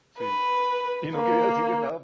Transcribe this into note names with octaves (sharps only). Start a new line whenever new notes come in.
B4
A#3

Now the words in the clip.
sí. Y no quería decirle nada